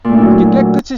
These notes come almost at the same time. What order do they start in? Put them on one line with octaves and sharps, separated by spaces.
A#2 A3 D4 E4 F#3